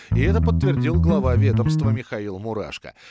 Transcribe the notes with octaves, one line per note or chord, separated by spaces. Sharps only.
A1
E2
E2
C#3
B2
E2
G3
E1
G#2
A2
D#3
A2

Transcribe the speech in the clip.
И это подтвердил глава ведомства Михаил Мур «Мурашко».